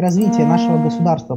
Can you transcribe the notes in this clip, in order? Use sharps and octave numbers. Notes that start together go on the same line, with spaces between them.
A#3